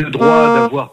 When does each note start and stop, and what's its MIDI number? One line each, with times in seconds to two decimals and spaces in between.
0.20 0.65 58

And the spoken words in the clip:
le droit d'avoir